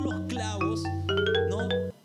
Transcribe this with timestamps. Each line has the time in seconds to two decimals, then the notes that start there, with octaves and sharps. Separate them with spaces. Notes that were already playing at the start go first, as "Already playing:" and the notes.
Already playing: F#2 D#4
0.11 F#3
0.37 F#2
0.61 D3 E4
0.85 F#2
1.09 F#3 G4
1.17 G#4
1.26 A4
1.34 F#2 A#4
1.59 F#3
1.71 B4